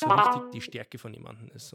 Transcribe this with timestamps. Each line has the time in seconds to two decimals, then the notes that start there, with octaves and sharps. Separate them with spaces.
0.02 D#4
0.10 G3
0.18 G#3
0.26 B3